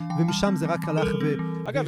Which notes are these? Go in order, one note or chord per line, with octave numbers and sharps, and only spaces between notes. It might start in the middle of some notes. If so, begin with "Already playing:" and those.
Already playing: E3 D4 F5
E3 G5
G3 A5
C4
E3
E3
A4
G3 A#4
C4
E3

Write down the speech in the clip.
ומשם זה רק הלך ו... אגב,